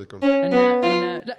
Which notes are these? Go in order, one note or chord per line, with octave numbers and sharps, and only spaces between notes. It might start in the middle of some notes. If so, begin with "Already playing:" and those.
C#4
B3
F4